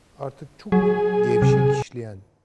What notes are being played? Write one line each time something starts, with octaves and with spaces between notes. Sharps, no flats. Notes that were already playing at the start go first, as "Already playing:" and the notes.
F#3 G#4
C3